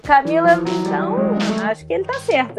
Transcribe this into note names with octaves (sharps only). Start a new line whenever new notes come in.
E3
F3
F#3
G3
G#3
A3